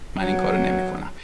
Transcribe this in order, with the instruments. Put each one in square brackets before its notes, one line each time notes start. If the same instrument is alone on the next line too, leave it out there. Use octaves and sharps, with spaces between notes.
[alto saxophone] F#3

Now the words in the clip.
من این کارو نمی‌کنم.